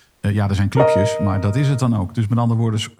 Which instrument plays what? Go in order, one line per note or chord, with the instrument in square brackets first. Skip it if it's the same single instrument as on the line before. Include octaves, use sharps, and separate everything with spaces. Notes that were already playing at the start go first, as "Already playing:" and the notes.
[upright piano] A#4 D#5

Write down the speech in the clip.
uh, ja, er zijn clubjes, maar dat is het dan ook. Dus met andere woorden,